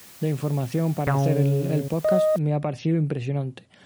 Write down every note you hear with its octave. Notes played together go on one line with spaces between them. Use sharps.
C#3
D#5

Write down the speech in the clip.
información para hacer el, podcast, me ha parecido impresionante.